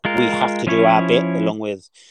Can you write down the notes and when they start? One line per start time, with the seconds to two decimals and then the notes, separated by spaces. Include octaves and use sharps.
0.05 G#3 F4 A#4
0.67 F3 C#4 E4 C#5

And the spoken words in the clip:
we have to do our bit along with